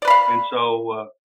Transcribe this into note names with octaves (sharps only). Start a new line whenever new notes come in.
B4 D5 F5 B5